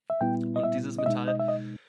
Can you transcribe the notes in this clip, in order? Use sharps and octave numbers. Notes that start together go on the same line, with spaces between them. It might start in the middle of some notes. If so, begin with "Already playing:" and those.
E5
A#2 G3 B3 E4 G5
D#5
E5
D#5
B2 G#3 D#4 E5
D#5
E5
D#5